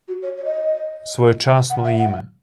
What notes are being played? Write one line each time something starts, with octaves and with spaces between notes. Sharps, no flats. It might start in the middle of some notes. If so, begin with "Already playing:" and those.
F#4
C#5
C#5
D#5
F#5
E5
F#5